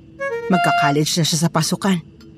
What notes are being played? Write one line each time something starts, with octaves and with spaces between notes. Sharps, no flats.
C#5
A#4
A#4
F5